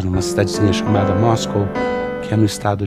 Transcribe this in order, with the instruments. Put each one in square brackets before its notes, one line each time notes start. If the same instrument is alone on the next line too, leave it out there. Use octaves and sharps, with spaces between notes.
[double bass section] D2 D3 G3 [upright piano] F3
[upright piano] A3
B3
C4
B3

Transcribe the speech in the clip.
numa cidadezinha chamada Moscow, que é no estado